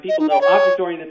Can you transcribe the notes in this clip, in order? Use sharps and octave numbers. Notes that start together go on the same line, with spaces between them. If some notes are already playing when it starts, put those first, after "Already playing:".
D#5
D#4
G5
C#5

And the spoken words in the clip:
People know object-oriented